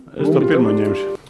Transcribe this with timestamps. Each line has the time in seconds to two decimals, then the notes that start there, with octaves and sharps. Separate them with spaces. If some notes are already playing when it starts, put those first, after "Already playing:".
0.20 G3
0.43 F4
0.65 D4
0.87 F4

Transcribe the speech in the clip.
Es to pirmo ņemšu.